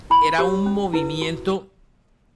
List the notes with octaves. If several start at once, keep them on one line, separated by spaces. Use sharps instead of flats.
E4 B5
G4 C#5
C#4
E4 B4
F#4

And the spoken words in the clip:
era un movimiento